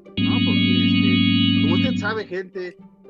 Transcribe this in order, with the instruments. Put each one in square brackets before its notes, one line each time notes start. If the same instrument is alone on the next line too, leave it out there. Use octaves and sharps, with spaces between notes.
[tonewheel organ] G#2 F#3 G#3 A#3 B3 C#4